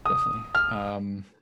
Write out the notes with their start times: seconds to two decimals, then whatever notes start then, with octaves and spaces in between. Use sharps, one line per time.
0.06 D#6
0.55 F6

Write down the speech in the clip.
Definitely. Um